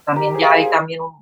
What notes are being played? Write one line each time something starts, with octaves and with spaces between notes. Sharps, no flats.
G4 A#4 A#5
G#4 C5
F5
G#4 C5
G#4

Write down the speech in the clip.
También ya hay también